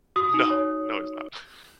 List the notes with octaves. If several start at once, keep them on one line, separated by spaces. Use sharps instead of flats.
F#4 D#6
D#4
C#5